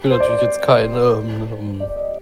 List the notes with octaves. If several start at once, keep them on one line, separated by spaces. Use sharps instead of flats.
C5
D5
D5
D#5